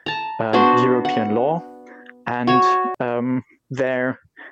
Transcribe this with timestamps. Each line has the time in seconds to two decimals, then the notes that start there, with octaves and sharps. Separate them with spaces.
0.06 A5 A#5
0.53 B3 D4 F#4 C5
1.05 F#5
2.47 F#4 C#5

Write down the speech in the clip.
um, European law. And um, there,